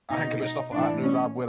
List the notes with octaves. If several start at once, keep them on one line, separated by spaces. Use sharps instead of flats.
B2 D#4
D#4
A2 E3 D4
C#4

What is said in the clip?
I think about stuff like that now, Rab, where